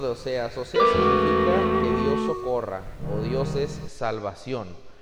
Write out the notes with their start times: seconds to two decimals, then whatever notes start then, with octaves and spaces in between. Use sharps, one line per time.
0.76 A3 A#4 B4 D6
0.94 E2 G#3 F#4
2.99 C2 D#3